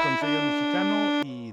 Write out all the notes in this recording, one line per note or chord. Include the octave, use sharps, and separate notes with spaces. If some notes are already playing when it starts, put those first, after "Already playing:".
Already playing: E4
D4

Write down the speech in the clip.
cuando soy yo mexicano? Y